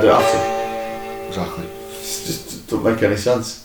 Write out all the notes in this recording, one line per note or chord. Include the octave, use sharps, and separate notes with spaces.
A2 G4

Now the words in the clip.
don't have to? Exactly. It just doesn't make any sense.